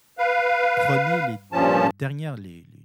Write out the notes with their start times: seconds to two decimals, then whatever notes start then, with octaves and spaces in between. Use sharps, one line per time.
0.18 B4 F5
1.53 G2 A#2 F3 C#4 A5